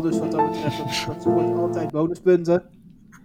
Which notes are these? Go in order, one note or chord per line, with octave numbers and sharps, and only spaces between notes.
A2 F3 A3
A4 A5
A#2 F3 A3